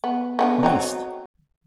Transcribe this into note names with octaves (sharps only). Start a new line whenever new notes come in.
B3
D3 F#3 B3
F#3 C4 D#4